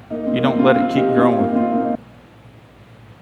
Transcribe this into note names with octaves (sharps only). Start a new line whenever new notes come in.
A#3 D#4
C4
A#3
C4
C4 F4
C4 F4
D#4 G4
C4 F4
A#3 D#4
C4 F4
A#3 D#4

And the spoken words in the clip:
You don't let it keep growing.